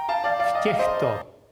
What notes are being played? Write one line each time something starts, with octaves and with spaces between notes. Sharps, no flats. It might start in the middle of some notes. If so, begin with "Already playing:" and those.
Already playing: G5 A#5
F5 A5
D5 F5
D5 F5
D#5
F5
C5 D#5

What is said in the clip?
v těchto